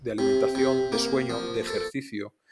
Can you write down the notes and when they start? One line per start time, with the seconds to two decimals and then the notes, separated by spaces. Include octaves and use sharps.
0.18 C3
0.55 C3
0.92 A#3
1.30 F3
1.67 A4